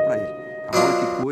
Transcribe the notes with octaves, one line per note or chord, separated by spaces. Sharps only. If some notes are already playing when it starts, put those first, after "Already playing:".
Already playing: D#5
B2 F#3 D4 F4